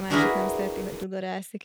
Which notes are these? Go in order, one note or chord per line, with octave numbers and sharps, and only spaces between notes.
D4 E4 F#4 G#4 A#4 B4